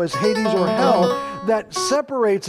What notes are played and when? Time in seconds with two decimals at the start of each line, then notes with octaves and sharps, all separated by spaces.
0.13 C#5
0.24 B4
0.35 A4
0.45 A3
0.57 F#3
0.67 A3
0.78 F#3
0.82 B3
0.87 A3
0.94 F#3
1.03 B3
1.10 C#4
1.76 F#4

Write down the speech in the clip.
as Hades or hell, that separates